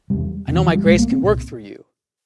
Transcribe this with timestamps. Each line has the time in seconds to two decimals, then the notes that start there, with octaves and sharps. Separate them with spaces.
0.10 E2 C3 G3
0.48 E2 C3
0.54 E3
0.65 F3
0.75 G3
0.86 A#2 G#3
0.89 C2
0.99 A#3
1.11 C4
1.24 C2 A#2